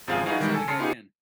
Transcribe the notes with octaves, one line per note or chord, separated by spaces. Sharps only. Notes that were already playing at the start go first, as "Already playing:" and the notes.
G#1 F#2 F3 C4 G#4 F5
F#3 D#4 E4 F#4 G#4 F5
B2 D#3 E3 G3 G#3
A4 G#5
C#3 A5 C6 C7 C#7
B3 D#4 F4 G4 G#4